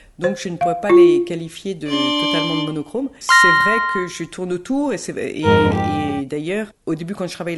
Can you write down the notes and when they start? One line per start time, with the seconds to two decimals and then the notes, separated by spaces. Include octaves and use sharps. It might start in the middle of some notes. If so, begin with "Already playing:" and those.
0.24 C5
0.61 F5
0.90 F4
1.87 D4 D5 C6
3.29 C6 F6 A#6
5.43 F2 G#2 A#4
5.72 G4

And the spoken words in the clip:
Donc, je ne pourrais pas les qualifier de totalement de monochrome. C'est vrai que je tourne autour, et, et, et d'ailleurs, au début, quand je travaillais